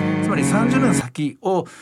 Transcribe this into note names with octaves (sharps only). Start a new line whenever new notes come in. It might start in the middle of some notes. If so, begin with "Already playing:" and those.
Already playing: G#2 D#3 F#3
D#2 C#3 F#3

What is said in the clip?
つまり30年先を